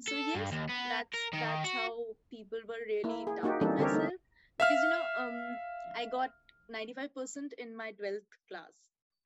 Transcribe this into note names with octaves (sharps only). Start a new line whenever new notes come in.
A4
G2
D#2
B3
A#4
D#3
F#4
A#3 E4
G#4
A#3 D#4 F#4 G4
E3 G3 A#3 C#4 D#4 A4
D3 C4 G4 A4 A#4 C#5
A3 D#4
E5 F5 F6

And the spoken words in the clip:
so yes that's that's how people were really doubting myself because you know um i got 95% in my 12th class